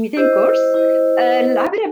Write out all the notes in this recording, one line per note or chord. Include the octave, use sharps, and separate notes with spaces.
E4 G4 C5 D#5
E4 G4 C5 D#5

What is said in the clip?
200 course. آه، العبرة